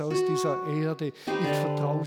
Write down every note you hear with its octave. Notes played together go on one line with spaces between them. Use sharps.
F#4
D#4 G4 B4 C5
D3